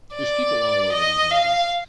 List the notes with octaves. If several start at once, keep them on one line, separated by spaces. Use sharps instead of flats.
D5
D#5
F5